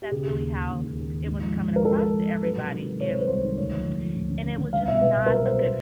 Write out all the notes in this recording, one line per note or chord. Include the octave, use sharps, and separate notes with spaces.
G4
C#3 G#4
D#2
D#2
D#2
D#2
D#2
D#2
D#2
G#2
F3
G#2
F3
A#4
F3 A4
F3
F3
G#2
F#3 B4
C3
D#3
F#3
C3 C#5
C5
F#3 B4
C2 C5
D#3
D2 C#5
F3
D2
F3
D2
D3
D2
D3
C2 F5
B2 E5
C2 B4
B2
A#4
F#3 B4
B2 C5
B4